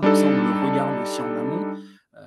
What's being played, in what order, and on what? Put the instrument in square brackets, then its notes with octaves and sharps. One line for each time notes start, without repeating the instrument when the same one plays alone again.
[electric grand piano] G3 D4 D#4 A4